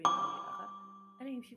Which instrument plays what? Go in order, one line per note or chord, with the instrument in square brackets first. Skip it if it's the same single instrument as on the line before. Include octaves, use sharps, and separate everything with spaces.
[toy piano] D6